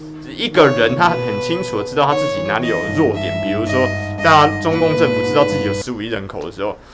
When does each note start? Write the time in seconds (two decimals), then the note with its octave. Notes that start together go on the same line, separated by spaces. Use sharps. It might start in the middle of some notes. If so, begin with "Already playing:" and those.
Already playing: D#3
0.50 D#3
0.54 C#3 C#5
0.80 A#2
1.06 B2 B4
2.10 D#3 C#5
2.26 D#3
2.36 E3
2.51 E3
2.62 D#3 D#5
2.84 G2
2.88 G#2
3.14 G2 E5
3.35 G2
3.41 G#2
3.67 G2 D#5
3.92 G#2
4.19 G2 D#5
4.45 G#2
4.71 A#2 B4
4.96 A#2
5.23 G#2
5.49 G2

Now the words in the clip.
一个人他很清楚的知道他自己哪里有弱点，比如说，大家中共政府知道自己有十五亿人口的时候，